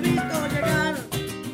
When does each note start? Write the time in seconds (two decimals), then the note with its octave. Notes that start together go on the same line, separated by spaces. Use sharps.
0.18 C#3 F4 F#5
0.62 F#3 E5